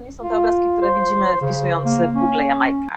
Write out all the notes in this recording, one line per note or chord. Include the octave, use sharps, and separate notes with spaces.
F4
C5
C#3
A#3
C#4